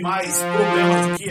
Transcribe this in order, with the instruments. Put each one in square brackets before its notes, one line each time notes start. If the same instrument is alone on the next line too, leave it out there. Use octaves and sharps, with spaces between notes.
[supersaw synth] F3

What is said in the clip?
mais problemas do que